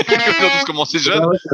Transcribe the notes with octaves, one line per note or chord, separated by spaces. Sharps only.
A#3
A#3
E4
C#4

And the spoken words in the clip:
comme ils ont tous commencé jeunes, ouais,